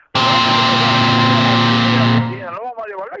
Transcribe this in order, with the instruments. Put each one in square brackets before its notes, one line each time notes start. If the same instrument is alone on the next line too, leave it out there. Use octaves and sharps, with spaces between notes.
[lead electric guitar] A#2 C4